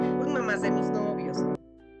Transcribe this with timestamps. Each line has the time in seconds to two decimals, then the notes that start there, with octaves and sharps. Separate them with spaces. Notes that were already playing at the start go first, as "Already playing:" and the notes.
Already playing: D3 F#3 B3
0.62 D3 F#3 B3
1.36 D3 F#3 B3